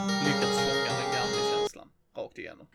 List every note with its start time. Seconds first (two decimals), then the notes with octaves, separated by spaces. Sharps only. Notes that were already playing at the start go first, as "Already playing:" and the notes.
Already playing: G3
0.09 A#4
0.25 C#3 A#4
0.42 G#4
0.57 C#3 A#4
0.74 A#4
0.90 C#3 G4
1.12 A#4
1.23 G#3
1.33 G#4